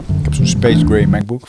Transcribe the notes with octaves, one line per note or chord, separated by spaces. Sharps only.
F#2 D3
D2
C3 F3 A3
G2
E3 A3 D4
D#2
D3 F#3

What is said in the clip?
Ik heb zo'n Space Gray MacBook.